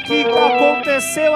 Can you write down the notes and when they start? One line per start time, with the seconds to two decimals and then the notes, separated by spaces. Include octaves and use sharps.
0.10 A#3
0.24 A#3
0.32 B3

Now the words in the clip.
que aconteceu